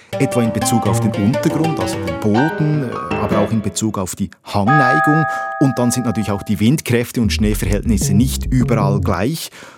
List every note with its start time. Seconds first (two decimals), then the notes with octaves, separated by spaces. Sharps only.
0.13 G3
0.32 G4
0.44 D#2
0.61 C4
0.86 A#2
1.14 F3
1.34 D4
1.50 E2
1.64 G4
1.81 F#3
1.93 G2
2.07 C#4
2.34 F#5 G5 A5 A#5 F#6 G6
2.49 G3 G#3
2.74 B2
2.92 C#6 D#6
3.11 D#2 G#2 A4 G5 E7
3.31 F3 G#3 A#3 E4 C#5 D5
4.67 E5 G5 D#6 G#6
7.25 D#2
7.43 E1
7.66 F#1
7.86 B1
8.01 C#3
8.21 C2
8.46 G1
8.61 C#3
8.81 C#3
8.98 F2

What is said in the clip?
etwa in Bezug auf den Untergrund, also den Boden, äh, aber auch in Bezug auf die Hangneigung. Und dann sind natürlich auch die Windkräfte und Schneeverhältnisse nicht überall gleich.